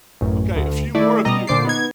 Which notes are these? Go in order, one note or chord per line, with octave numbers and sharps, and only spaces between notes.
A1 F#2
D2
D#3 A3 E4 D5
B2 G3 D#5 A#5 D#6
A#2 D3 C5 D6 A6 C7
B3 D#4 G#6